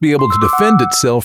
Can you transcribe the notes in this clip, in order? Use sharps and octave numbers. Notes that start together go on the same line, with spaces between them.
C6
E6
D6
F#5
E6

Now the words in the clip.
be able to defend itself